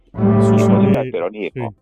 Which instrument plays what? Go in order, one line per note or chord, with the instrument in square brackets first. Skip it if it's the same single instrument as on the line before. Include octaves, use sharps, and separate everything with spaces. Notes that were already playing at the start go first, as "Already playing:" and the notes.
[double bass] A2 G3